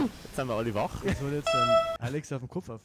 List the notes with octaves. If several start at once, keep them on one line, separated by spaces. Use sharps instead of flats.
E5